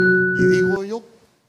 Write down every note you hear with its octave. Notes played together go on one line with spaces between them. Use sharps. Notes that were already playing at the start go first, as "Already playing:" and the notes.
Already playing: F#3 F#6
F#3